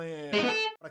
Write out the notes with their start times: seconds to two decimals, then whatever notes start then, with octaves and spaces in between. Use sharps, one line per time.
0.33 G#3
0.39 D#4
0.44 B3
0.49 A4